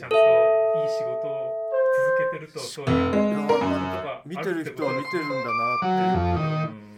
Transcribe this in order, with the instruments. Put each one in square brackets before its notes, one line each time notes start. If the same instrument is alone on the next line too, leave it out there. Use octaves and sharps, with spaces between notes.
[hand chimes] A4 E5
[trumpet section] C5
[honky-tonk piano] F1
G#3
A#4
F#2
[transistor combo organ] C5
C6
C5
D6
F#3
F2
D#3